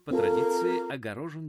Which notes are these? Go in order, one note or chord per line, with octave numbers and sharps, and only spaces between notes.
C4 F4 A4 A#4